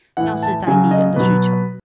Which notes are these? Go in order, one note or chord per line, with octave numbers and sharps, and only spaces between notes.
A2 E3 F#5
A5
C#3 F#3 G#5
D#5
B2 F#3 B4